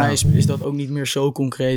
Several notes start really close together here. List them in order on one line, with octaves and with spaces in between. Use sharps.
G2 D3 E3 A#2 G#3